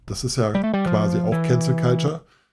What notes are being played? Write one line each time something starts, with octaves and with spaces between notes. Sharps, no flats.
G3
A3
G3
F3
E3